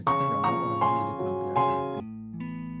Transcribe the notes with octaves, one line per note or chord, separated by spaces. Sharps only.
C#3 A#5 C#6
F3 A#5 C#6
C#3 G#5 C6
F#3
C#3 G#5 C6